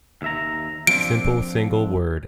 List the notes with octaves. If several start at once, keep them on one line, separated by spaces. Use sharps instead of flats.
D#2 E5 A#5
F3 C4 D4 D7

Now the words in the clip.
Simple single word,